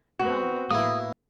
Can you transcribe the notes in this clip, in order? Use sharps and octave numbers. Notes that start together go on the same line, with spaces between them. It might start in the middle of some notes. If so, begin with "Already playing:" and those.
B3 C4 F#4
A2 A#3 B3 E4 D#6